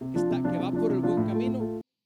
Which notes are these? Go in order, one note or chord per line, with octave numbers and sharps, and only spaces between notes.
C3
F3 D4 F4
C3
F3 D4 F4
C3
F3 D4 F4
C3
F3 D4 F4
A2
A3 F4
A2
A3 F4